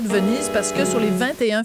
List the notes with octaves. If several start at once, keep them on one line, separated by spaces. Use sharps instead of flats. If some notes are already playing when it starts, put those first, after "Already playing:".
G2 A#3 G#4 E5
D2 F#3 G#3